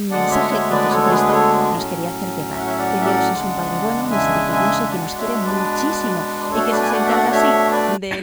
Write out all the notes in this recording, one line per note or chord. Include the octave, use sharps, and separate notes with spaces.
D2 D3 G#3 B3 D4 D5 F#5
C#5 E5
F#5
C#5 E5
B4 D5
A4 C#5
C#5
G#4 B4
A4 C#5
A2 F#3 C#4
E5
F#5
C#5 E5
D5 F#5
E5
D5 F#5
E2 C#3 G#3 D4
E5 G#5
E5 G#5
B2 G#3 D4 D5 F#5
C#5 E5
B4 D5
B2 A3 D4 A4 C#5
B4 D5
G#5
D5 F#5
E5
D5 F#5
C#5 E5
B4 D5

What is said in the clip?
mensaje que Jesucristo nos quería hacer llegar. Que Dios es un Padre bueno, misericordioso y que nos quiere muchísimo y que si se encarga así de